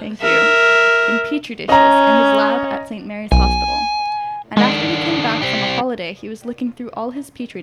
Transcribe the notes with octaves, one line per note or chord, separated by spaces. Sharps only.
A#4 E5
C#4 D#5 A#5
B1 G#5
D#3 G#3 D4
G3 C4